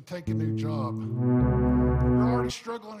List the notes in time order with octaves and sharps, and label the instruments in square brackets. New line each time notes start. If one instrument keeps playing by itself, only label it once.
[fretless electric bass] A2
[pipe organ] B2
[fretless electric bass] C#2 G#3